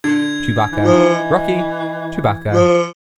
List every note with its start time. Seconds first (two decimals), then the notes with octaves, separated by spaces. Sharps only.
0.04 D3 G#6
0.73 E3 D#4
1.13 D#5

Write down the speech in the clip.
Chewbacca. Rocky. Chewbacca.